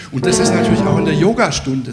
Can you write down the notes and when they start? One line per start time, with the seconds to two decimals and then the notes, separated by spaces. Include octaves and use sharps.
0.23 F#3 A#3
0.31 A3
0.39 G#3 A#3
0.46 A2
0.57 A#3
0.64 A3
0.68 B1 G#3
0.78 G3 A3
0.91 B1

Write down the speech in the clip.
Und das ist natürlich auch in der Yogastunde